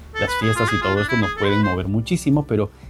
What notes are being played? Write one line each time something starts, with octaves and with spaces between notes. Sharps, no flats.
A4
B4
G#4
F4
G#4
F4
D4
E4
G#4
A4
C5
B4
C5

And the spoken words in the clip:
las fiestas y todo esto nos pueden mover muchísimo, pero